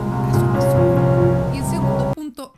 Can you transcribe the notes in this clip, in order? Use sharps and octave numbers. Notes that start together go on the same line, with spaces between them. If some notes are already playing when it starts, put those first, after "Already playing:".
Already playing: C2 A#2 G#3
C2
A#2 G#3
C2 C#4
A#2 F3
C2 C#4
A#2 F3
C#2
C3 G3
C#2 C#4